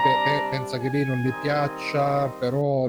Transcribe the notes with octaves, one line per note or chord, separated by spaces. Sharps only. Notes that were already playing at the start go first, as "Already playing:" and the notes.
Already playing: C3 G3 D4 A#5
G#5
D#3 G3 C4 D#4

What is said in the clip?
pe- pe- pensa che lei non le piaccia, però